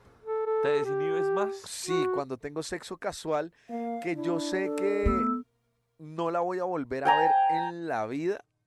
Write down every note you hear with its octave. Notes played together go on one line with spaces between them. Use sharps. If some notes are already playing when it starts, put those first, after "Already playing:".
A4
A4
G4
F#4
A#3 F5
D4 E4
A4
A3 B3 E6
G5 G#5 A#5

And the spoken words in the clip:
¿Te desinhibes más? Sí, cuando tengo sexo casual que yo sé que no la voy a volver a ver en la vida.